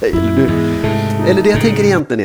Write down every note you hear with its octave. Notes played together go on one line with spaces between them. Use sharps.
F#2 E4
E2 G#2 G#3
G#2 C3 A3
D#4
A2 C#3 G#3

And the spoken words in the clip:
dig. Eller, du, eller det jag tänker egentligen